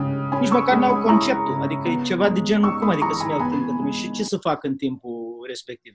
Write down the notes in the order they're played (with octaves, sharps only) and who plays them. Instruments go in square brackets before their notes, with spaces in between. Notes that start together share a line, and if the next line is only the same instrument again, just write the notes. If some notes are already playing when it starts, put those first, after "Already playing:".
Already playing: [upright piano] C#3 G#3 [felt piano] G5
[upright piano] C#4 [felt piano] G#5 B5
[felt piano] C#6 E6
[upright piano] G#3 [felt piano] B5 D#6
[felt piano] B5 D#6
[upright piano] E4 [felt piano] A#5 C#6
[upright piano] C#3
B3
G#3
[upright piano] D#4 [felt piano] C#6 E6
[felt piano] B5 D#6
[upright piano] E3 [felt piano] A#5 C#6
[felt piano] G#5 B5
[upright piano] B3 [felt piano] G#5 B5
[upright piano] G#3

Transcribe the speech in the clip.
nici măcar n-au conceptul. Adică e ceva de genul, cum adică să-mi iau timp pentru mine? Și ce să fac în timpul respectiv?